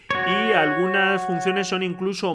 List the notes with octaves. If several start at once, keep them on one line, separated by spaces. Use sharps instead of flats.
F#4 C#5